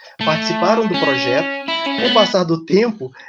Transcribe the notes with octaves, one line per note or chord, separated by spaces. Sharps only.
A3
C#4
E4
C#4
A3
B3